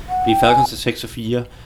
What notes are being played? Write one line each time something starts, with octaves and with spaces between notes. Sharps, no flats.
F#5
G5
G#5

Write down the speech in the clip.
Fordi Falcons er 6 og 4,